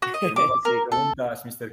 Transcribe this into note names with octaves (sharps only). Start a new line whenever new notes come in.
F#4
D#5
D6
A#4
A4